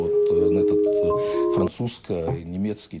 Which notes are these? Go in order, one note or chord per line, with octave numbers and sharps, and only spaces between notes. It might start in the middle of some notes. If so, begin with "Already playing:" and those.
Already playing: G#4
G#4
D#4
G#4
D#5
C6
F4